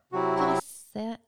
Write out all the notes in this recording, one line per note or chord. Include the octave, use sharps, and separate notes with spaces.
C3 F#3 C4 E4 F#4
F#4